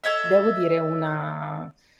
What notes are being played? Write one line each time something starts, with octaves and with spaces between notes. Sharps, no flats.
A4 C#5 D#5 E5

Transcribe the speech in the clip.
devo dire, una,